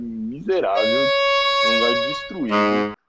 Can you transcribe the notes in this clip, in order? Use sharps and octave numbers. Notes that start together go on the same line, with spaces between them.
C#5
G#2